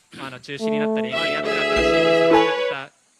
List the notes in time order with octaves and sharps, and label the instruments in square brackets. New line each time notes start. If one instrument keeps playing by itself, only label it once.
[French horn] A3
[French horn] D2 [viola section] E5
[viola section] G#4 E5
[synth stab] A#1 C7 [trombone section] E3
[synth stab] E4 A4 G#5 [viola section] B4 C#5